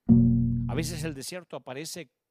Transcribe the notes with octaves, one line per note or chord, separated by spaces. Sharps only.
F1 B2 F#3 A#3